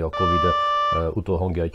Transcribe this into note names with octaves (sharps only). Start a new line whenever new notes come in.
D5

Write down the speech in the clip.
a Covid utolhangjait